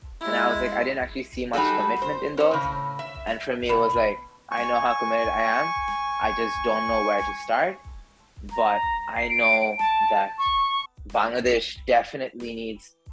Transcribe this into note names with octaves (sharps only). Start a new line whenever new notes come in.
G#3 E4
G3 D#4 F#4 G#4 A4
C5
C#4 C5
A2 C#3
E5
B2
G#5 C#6
A#5
C7
D7
A5
C#6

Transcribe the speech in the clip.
And I was like, I didn't actually see much commitment in those. And for me, it was like, I know how committed I am. I just don't know where to start. But I know that Bangladesh definitely needs